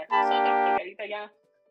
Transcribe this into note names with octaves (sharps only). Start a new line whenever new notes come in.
A#3 D4 G4 A5 B5